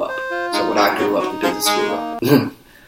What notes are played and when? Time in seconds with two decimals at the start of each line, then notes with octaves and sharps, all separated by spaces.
0.08 C5
0.31 F4
0.53 G#3 D#4
0.75 G#3 F#4
0.97 F#3 D#4
1.20 F#3 D#4
1.42 F3 G#4
1.64 G#3 D#4
1.88 A#3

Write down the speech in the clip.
up. So when I grew up, the business grew up. so,